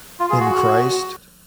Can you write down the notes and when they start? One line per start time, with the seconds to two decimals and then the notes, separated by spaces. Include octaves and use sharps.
0.20 F4
0.30 G#4
0.40 F#4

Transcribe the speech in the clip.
in Christ,